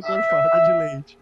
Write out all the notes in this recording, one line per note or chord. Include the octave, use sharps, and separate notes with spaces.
E5